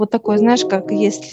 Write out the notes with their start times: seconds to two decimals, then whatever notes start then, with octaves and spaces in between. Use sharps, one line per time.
0.24 A#2 F3 F4 G#4
0.54 C3 F3 D#4 F#4
0.84 C3 D#3 D#4 F#4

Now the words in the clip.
вот такой, знаешь, как есть